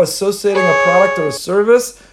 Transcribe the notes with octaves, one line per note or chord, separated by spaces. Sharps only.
G#4 C#5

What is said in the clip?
associating a product or a service